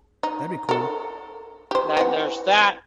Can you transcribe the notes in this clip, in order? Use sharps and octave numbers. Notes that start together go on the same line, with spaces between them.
D#4
A4 A#4
G4 C5
E3 C4 F#5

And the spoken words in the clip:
That'd be cool. That there's that.